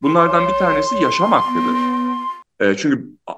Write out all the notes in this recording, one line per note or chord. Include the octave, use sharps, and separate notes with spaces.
C6
C#5
B3